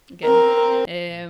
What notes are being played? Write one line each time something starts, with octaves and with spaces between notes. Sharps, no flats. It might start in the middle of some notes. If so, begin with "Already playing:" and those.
C4 A#4